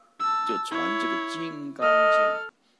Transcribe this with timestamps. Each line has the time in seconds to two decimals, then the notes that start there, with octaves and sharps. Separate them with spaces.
0.20 A5 E6
0.71 E4 C#5
1.81 A4 D#5 F6